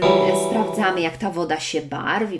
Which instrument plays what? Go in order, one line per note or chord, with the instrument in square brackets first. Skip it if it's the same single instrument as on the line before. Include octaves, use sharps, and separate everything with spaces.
[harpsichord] E3 F#3 G3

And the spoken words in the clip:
sprawdzamy, jak ta woda się barwi.